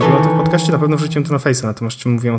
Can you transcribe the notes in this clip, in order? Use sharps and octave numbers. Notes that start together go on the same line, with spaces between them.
D#3 E3 A4 B4 C#5